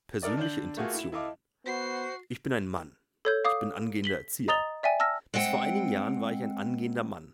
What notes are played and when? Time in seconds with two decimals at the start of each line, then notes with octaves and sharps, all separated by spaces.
0.22 D4 D#4 A4 A#4 D5 D#5
0.37 D3 D4 D5 G6 F#7
0.77 A3 A#3 F4 F#4 G#4
0.94 E4 E7
1.12 E4 A4 D#5 F5 D6
1.66 B3 F#4 C5 C7
3.25 A4 C#5 G6
3.45 F5 D6 D#6
4.04 B6 F#7 G7
4.48 D#5 A#5 D#6 A6 F7 G7
4.83 D5 E5 G5 G#5
5.00 A5 E6 F6 A#6
5.34 G#3 C4 F#5 G5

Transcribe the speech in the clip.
Persönliche Intentionen Ich bin ein Mann. Ich bin angehender Erzieher. Bis vor einigen Jahren war ich ein angehender Mann